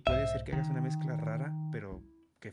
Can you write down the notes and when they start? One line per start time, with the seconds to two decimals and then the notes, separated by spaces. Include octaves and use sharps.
0.07 B1 G#2 C5 D#5 E5
0.52 D3 D#3
1.92 E4